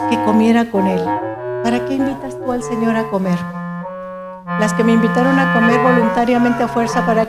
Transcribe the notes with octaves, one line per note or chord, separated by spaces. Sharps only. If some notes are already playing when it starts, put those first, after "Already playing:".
Already playing: G#2
G#2
F#2
G#2
B2
A2
B2
A2
C#3
B2
A2
D3
F3
F3
F#3
F3
F3
D3
F3
F#3
C#3
C#3
D3
F3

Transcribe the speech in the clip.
que comiera con él. ¿Para qué invitas tú al Señor a comer? Las que me invitaron a comer voluntariamente a fuerza, ¿para